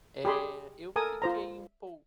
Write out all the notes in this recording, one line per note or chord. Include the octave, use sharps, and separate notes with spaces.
G4 G#4 B5 C6
A4 A#4 G#5 D#6
F4 C5 A#5